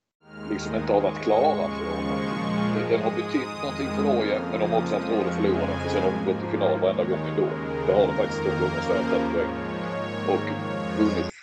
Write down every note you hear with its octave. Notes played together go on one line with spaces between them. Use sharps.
D#2 D#3 G#3 F6
D#6
G#2 G#3 C#6
D#2 C#3 F3 G#3 C#6
A#2 F3 G#3
G#2 G#3 D#6
F2 D#3 G#3
F2 C#3 F3 A#3 F6
D#6
F2 F3 G#3 D#6
C#6
F2 C#3 G#3 G#5
G#2 F3 A#3
D#2 D#3 G#3 C#5
C#5
D#2 C#3 G#3 A#4
A#4
F2 D#3 A#3 A#4
D#2 C#3 F3 A#3
G#2 F3 G#3 C#5
G#2 D#3 A#3
F2 F3 G#3 C#5